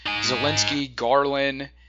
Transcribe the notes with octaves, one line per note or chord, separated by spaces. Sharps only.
D#4 G#5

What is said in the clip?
Zelensky, Garland,